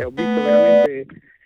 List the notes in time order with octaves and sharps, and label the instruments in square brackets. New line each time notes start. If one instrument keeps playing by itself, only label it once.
[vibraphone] A3 [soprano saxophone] B3
[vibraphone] D5